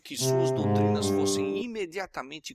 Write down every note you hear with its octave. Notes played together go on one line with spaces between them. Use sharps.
C3
G#2
G2